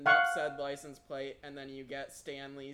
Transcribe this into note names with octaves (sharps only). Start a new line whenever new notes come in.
F5 F#5 C#6